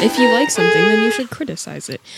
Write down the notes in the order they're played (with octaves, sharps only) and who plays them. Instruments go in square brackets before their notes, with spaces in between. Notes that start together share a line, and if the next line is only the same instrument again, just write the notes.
[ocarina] B4 [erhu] A#5
[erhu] G#4 [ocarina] A4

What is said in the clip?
If you like something, then you should criticize it